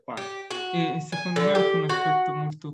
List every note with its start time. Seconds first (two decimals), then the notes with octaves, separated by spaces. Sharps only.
0.17 G4
0.51 F#4
1.12 G#5
1.36 D3
1.55 G4
1.89 F#4